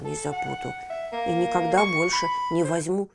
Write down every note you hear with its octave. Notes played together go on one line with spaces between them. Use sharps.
A4
F#5
E5
A#3
C#6
B5
C5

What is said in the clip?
не забуду и никогда больше не возьму